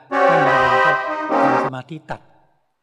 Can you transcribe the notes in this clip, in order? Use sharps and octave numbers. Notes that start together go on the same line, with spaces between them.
C4 C#4 F#4 G4 C#5 D5
G4 C5 D#5 E5 B5
D#4
F#3 A#3 C4 C#4 D#4 G4